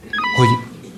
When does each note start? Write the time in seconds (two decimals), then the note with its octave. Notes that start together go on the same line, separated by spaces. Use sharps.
0.13 G#6
0.18 D#6
0.24 B5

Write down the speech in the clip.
hogy